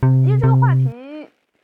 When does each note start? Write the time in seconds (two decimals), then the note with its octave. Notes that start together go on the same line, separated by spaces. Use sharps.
0.03 C3
0.44 C3